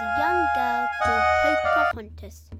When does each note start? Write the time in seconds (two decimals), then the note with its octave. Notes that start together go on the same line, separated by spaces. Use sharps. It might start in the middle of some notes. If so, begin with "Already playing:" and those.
Already playing: F5 G#5
0.92 G#5
1.01 D#5 F#5
1.64 D5 F5